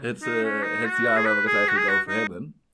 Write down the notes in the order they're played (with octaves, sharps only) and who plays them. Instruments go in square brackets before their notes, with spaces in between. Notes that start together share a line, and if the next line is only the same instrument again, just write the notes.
[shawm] D#4
C#4
D#4
F#4
G#4
B4
G#4
F#4
G#4
F#4
D#4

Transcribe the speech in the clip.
het, uh, het jaar waar we het eigenlijk over hebben.